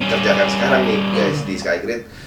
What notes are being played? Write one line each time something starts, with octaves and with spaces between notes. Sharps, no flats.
G3 C#4